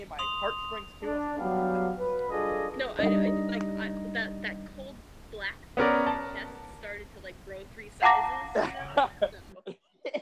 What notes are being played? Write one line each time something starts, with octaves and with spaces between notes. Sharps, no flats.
C6 D#6 F7
D4
F#3 G3 B3 G4 F5
B4
G2 F4 G#4 A4 D5 D#5
G3 D4 D#4 D#5
B3 C#4 A#4 D5
A5
F5 F#5 A5 A#5 D6 A#6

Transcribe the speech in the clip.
in my heartstrings too. I was like, oh god, that's No, I. I like I, that that cold black thing in my chest started to like grow three sizes. You know? So,